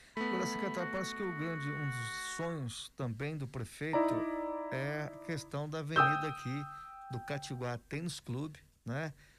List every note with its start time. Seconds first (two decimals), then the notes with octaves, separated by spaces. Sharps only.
0.17 A3 B3 B5
0.79 F#4
3.93 D#4 E4 D5 A#5
5.96 G5 D#6 E6 G6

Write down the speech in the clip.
Agora, secretário, parece que o grande, um dos sonhos também do prefeito é a questão da avenida aqui do Catiguá Tênis Clube, né?